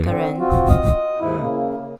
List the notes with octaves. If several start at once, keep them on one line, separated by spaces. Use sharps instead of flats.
D3 C4
C4 F4 F#4
D#5 D#6
D#2 G#2 E4
C#3 A#3